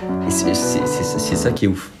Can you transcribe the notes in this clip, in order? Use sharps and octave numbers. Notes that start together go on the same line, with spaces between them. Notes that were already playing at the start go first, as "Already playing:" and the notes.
Already playing: F#3 D5
F#2
E4
B3 D5
B2 B4
D3 B4
D4
A3
E2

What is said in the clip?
Et c'est ça qui est ouf.